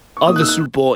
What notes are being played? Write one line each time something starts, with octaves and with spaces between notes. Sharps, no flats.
C#6
A#2 A#3 D#4 D#6
F#6
E6
F#6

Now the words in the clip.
of the Super Bowl.